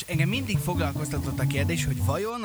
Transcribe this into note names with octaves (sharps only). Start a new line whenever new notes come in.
C#3
G2
D3
F2 C#4
C3 D4
E2 C#4
D4
C#4
C#3 D4
C#4
F#2 B3
D3
F#2